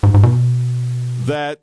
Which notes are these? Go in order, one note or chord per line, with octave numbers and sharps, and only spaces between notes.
G#2
G#2
B2